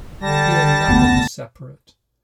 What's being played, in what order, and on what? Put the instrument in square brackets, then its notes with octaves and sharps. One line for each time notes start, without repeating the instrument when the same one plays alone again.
[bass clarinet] D3 [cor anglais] G3 [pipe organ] A5 A#6
[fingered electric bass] F#1 D2 A3 [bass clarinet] B3